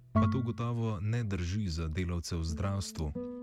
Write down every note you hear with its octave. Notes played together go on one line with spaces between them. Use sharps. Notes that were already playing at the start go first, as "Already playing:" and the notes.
G2 A3 C#6 F6 B6